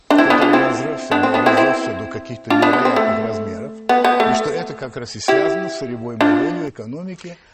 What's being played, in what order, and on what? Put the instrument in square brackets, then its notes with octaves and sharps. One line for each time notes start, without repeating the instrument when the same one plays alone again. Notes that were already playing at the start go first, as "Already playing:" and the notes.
[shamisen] D4
C4 E4
B3 D4
D4 F4
C4 E4
B3 D4
C4
B3 D4
C4 E4
C4 E4
D4 F4
B3 D4
B3
C4
A3
B3
B3
A3
E4 G4
D4 F4